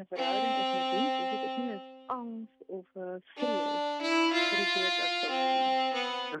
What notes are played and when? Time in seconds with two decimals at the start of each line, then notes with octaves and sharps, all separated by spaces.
0.17 C4
3.37 D4
4.02 E4
4.33 F4
5.30 C4
5.94 B3